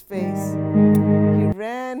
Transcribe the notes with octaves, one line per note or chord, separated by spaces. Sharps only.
G#2 D#3 G3
G#3
G#3